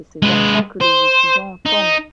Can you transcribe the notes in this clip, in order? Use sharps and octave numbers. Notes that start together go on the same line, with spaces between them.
G#3 B4
C5
D#4